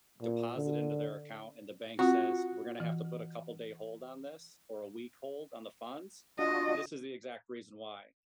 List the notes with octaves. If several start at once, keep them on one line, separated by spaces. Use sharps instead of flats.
A#2
D3
C4 F4 F#4
E3
D4 F4 F#4 D#5